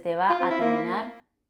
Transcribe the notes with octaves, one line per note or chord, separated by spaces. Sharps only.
F4
C4
E4
A#3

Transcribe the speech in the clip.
te va a terminar,